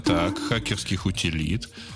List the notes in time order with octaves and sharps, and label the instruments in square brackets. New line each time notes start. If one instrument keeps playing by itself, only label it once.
[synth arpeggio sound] D4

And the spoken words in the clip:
Так, хакерских утилит.